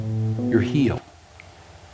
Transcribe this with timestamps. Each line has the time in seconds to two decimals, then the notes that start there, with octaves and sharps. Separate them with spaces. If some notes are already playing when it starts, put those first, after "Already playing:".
Already playing: A2
0.38 B2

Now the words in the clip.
your heel?